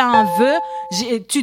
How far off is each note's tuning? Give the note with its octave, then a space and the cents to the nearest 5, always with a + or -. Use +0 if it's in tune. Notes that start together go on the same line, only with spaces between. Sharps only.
C5 +0 A5 -30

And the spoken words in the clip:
un vœu. Tu